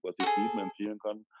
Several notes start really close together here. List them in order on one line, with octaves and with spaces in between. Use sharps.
F#4 A4 G#4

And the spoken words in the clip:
was ich jedem empfehlen kann,